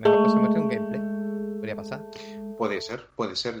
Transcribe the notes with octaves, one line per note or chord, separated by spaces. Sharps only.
G#3 A3